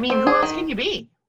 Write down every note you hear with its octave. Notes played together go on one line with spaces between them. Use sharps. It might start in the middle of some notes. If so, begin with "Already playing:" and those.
C4
G#4
D#3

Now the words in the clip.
mean, who else can you be?